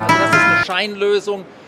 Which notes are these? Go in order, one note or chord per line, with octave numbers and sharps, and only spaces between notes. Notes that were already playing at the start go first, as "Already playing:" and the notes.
Already playing: A2 F3 A3
E4
F4